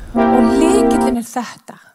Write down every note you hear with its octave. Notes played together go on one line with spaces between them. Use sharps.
A#3 C4 E4 G4 A#4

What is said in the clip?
Og leikillin er þetta.